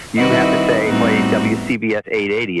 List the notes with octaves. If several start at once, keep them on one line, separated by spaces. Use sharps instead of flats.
D#3 G3 C4 D#4 F#4 B4
E4
D#4
A2 G3 B3 C4 D#4 F#4